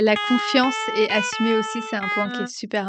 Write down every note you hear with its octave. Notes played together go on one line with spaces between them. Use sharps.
G#4
A4
B4
A4
G#4
B3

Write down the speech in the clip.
la confiance et assumer aussi, c'est un point qui est super